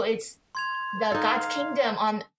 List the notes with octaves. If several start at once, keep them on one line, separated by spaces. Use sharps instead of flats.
C6 G#6 F7
D#4 A4 F5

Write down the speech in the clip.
it's the God's kingdom on